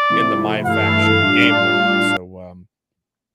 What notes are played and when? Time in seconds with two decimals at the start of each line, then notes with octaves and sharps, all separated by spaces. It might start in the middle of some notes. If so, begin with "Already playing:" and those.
Already playing: D5
0.10 C3 F3 A3 E4
0.66 G2 E3 A3 E4 A4 F5
1.22 A2 G3 D4 F4